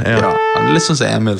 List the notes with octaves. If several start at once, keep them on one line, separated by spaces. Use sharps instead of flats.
A4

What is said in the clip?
Ja. Ja, han er litt sånn som Emil.